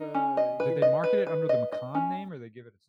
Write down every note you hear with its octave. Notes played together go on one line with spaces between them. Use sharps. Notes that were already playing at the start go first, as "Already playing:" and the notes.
Already playing: D#4
C#4
D#5
B4
D#5
B4
B4
D#5
D#5
C#4